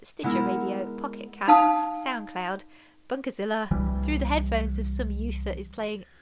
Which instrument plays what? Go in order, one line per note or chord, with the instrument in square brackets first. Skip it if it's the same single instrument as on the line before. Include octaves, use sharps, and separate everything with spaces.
[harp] G#3 B3 E4 A#4
[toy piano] D#4 F5 A5 D#6
[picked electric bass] C2 E3 G3